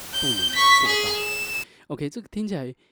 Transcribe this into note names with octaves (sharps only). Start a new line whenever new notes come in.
G6
C#6 B6
G#4
E7